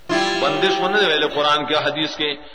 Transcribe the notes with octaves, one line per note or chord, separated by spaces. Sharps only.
G3 E4 F4